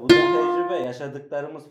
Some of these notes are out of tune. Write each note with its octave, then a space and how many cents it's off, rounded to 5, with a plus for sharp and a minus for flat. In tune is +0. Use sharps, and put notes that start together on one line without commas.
F4 +15